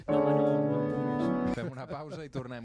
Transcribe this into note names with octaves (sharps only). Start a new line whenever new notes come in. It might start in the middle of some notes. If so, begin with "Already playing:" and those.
D3 A3 C#4 D4 G#4 C#5
B3
F#3 C#4 E4